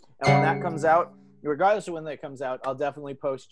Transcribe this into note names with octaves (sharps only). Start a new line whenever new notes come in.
C#3 G3 F#5 C7 C#7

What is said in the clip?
And when that comes out, regardless of when that comes out, I'll definitely post.